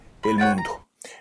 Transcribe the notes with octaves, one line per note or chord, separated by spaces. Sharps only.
B5 F#6
C#5 F#5 G5 A5
A#5